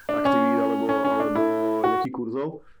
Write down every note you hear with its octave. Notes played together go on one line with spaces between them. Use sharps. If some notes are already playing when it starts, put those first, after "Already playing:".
D4
C#4
C#4
C#4
D4
E4
F#4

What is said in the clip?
aktivít alebo, alebo nejakých kurzov,